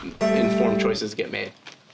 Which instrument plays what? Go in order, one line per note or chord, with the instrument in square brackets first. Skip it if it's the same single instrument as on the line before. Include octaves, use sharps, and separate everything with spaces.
[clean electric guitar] G3 [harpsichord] A3